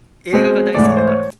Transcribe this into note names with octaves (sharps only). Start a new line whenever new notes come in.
B2 G#3 C4
G#2 E3 A3 D5
C#5
C5
C#5